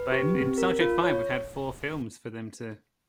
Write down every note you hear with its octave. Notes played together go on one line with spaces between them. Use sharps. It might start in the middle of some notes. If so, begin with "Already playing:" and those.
Already playing: B4
G4
C4
A#4
F4
C#5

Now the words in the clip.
But in mm. Star Trek Five, we've had four films for them to.